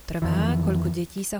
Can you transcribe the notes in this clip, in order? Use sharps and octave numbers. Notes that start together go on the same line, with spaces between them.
F2 D#3 E3